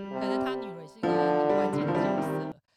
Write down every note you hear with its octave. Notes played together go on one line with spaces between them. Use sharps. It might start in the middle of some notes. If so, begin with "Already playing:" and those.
Already playing: G3
C3
D3 F3
G3
D3
D#3
F3
C3 G3
D#3